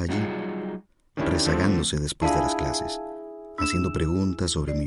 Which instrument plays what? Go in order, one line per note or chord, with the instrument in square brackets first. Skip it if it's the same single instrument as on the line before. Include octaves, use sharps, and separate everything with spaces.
[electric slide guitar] F#3 G3 D#4 F4 G#4 F#5
[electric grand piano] D#3 C#4 D4 E4 G4
D3 F3 A3 C4
[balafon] D4 F4 D5 [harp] E4 G#4 [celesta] F5 A5
[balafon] D4 [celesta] E6 E7
[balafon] D5